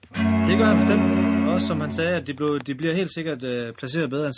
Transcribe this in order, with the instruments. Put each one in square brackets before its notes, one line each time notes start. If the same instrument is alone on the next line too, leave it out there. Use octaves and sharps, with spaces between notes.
[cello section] F#2 [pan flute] A3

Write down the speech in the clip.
Det gør jeg bestemt. Også som han sagde, at de, blev, de bliver helt sikkert øh, placeret bedre end